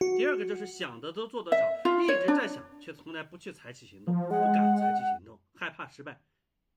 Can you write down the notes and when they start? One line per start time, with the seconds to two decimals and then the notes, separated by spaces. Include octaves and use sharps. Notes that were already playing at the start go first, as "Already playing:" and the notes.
0.01 F#4
1.52 E5
1.85 F4
2.08 C#5
2.28 D4
4.07 F3
4.31 G#3 F#5